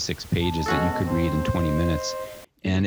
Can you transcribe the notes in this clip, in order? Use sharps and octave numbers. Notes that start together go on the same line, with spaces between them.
A5
D#3 F#3 D#4
B2 G#3 C#4 F#4 A4
C4 C5
D#5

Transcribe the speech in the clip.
six pages that you could read in 20 minutes. And